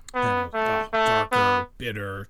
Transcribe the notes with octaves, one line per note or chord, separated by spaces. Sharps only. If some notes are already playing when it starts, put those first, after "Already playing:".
B3
A3
A3
B3